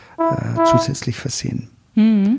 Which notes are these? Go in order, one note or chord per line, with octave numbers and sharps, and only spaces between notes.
E4
E4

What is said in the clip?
äh, zusätzlich versehen.